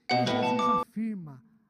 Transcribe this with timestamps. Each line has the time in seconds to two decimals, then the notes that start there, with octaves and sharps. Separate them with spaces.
0.09 B2 F#5
0.26 A2 B4
0.43 A5
0.59 D6